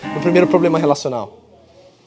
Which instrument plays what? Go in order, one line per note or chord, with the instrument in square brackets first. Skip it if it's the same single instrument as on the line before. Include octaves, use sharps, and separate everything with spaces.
[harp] G3 G#3 C4 D4 D#4